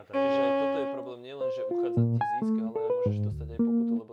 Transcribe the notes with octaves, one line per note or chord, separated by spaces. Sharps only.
C#4
C5
F4
A#2
G#5
A3
A4
B4
G#2
D2
A#3